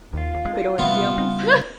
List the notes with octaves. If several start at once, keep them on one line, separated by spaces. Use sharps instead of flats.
F4
C#3 G3 B3 F4 E5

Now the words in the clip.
Pero bueno, sigamos.